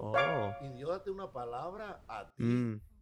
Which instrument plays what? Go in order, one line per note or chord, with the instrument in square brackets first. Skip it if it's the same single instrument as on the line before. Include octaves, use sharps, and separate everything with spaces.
[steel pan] C#5 F5 D6